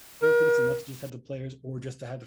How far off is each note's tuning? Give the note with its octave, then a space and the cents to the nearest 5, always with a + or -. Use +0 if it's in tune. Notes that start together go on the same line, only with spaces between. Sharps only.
A#4 +35